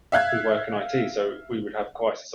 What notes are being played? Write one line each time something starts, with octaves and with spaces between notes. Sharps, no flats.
E5 F5 F#6 G#6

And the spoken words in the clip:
we work in IT, so we would have crisis